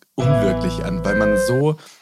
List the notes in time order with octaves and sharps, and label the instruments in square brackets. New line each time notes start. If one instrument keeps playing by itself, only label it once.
[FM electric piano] A1 B3 B4 [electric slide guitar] E3 E5
[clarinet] C5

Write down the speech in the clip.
unwirklich an, weil man so